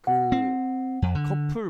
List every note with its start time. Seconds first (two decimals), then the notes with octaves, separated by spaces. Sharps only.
0.07 F#5
0.32 C4
1.02 F2
1.15 D3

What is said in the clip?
그 커플